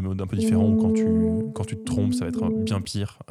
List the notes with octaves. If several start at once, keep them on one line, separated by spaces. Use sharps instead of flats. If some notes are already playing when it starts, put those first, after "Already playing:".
A3
B3
A3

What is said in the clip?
modes un peu différents où quand tu, quand tu te trompes, ça va être bien pire.